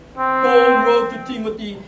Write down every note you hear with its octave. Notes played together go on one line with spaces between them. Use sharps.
C4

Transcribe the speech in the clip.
Paul wrote to Timothy,